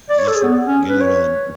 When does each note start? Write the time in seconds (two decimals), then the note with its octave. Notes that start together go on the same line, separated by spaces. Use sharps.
0.09 D5
0.19 C#5
0.27 A4
0.35 G#4
0.43 B3
0.67 C#4
0.89 B4
1.01 C#5